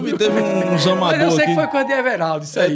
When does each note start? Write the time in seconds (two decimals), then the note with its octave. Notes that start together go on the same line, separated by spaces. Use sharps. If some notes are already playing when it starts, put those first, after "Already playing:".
0.25 E3 A#3 C#4 C#5
0.49 E5
0.67 C#5
0.72 C5
0.84 C#5
0.96 E5
1.19 F5
1.43 G5
1.59 A#5
1.66 G#5
1.85 A#5